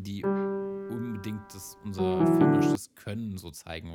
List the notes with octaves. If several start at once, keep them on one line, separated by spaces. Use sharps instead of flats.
G3
F#3
E3
D3